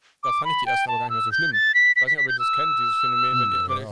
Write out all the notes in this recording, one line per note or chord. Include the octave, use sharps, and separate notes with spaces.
D6
B5
G5
A5
E6
G6
A6
B6
B6
B6
B6
G6
E6
D6